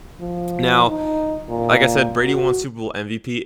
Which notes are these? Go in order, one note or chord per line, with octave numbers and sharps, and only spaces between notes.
F3
D#4
A#2
F#4